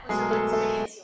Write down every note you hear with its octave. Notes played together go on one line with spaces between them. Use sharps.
B2 F#3 G#3 A3 G#4
A#4
A3 A4
A3 A4